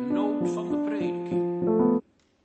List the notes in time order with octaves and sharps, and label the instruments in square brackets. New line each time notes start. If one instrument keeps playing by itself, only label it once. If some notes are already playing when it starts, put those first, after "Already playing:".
Already playing: [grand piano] B3
[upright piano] D4
F3
D4
F3
F3
F3
[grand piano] A3
B3